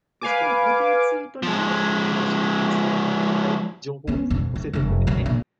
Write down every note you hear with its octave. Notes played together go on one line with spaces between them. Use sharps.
B4 F5 G#5 D6
F3 G#3
B3 C#4
F2 B2
F2
F1 F#2
B1 F#2
A#2